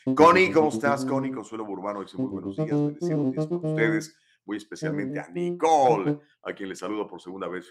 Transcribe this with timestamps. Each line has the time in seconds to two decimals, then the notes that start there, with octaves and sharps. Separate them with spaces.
0.07 C3
0.19 G2
0.32 G2
0.46 G2
0.60 A2
0.73 A2
0.86 A#2
0.99 C3
2.18 C3
2.31 G2
2.45 G2
2.58 D#3
2.71 D3
3.02 F3
3.10 D#3
3.16 D3
3.24 C3
3.37 D#3
3.50 F3
3.63 D#3
4.82 D#3
4.92 D3
5.02 C3
5.10 D3
5.36 F3
5.88 D#3
6.06 D3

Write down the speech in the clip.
Connie, ¿cómo estás? Connie Consuelo Burbano dice muy buenos días, bendecidos días para ustedes. Muy especialmente a Nicole, a quien le saludo por segunda vez.